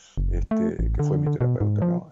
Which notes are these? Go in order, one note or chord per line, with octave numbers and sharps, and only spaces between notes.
F#1
A3
A1
D3
D3
B2
G#2
F3